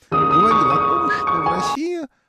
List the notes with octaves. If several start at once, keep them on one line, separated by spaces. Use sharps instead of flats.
D#2 D#3 D#6
D#6
C#6
D#6
C#6
G#5